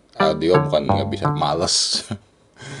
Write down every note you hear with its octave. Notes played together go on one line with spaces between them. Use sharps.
G3 D5
D3 C#5
G2
D3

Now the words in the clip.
audio bukan nggak bisa males.